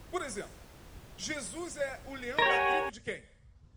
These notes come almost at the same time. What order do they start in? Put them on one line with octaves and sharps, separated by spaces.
A#4 C#5 G4 F#5 G#5